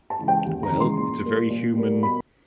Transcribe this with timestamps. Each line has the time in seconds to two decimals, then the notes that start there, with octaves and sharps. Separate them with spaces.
0.10 A5
0.19 C#3 E3 G#3
0.28 G5
0.45 D#2
0.63 A#5
0.72 C#3 E3 G#3
0.80 C6
0.97 A#2
1.25 G3 A#3
1.50 A#2
1.76 G3 A#3
2.03 B2 B5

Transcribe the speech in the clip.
Well, it's a very human,